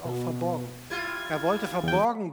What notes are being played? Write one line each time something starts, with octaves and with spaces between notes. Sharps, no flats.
B2
G3 E4 F4 G#6
E2 G5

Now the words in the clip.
auch verborgen. Er wollte verborgen